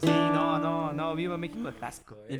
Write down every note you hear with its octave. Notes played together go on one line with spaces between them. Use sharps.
E3 D4